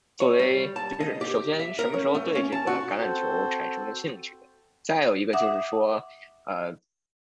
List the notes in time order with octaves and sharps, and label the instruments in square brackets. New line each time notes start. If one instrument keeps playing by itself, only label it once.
[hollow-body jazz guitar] C#5
G3
A5
D#5
G4
E5
A#4
C#4
A3
C#4
A5
F#4
[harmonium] C4 F#4 A4 C5
[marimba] E5 F#5 D6 D#6